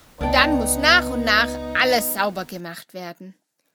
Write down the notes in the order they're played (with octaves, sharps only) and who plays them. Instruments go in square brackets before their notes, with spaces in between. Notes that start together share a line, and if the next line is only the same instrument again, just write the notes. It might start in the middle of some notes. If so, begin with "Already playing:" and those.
[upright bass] C#2 [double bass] B3 [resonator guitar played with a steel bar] D4 G5 [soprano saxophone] D#4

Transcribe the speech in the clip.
Und dann muss nach und nach alles sauber gemacht werden.